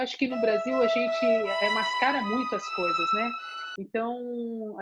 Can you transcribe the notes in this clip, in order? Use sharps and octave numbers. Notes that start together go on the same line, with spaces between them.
E5
E5
E5
B5
D#6
E6
F#6